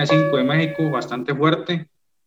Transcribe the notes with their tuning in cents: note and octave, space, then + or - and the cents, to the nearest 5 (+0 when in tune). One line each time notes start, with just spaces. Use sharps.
C#5 +35